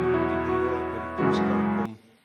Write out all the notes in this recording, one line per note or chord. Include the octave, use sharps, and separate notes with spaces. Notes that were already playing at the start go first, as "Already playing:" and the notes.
Already playing: E2 B2 F#3 F#4
E4
F#4
F#2 C#3 E3 G#3 F#4